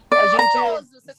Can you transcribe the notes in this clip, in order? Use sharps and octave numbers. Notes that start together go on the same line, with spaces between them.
D5
A#5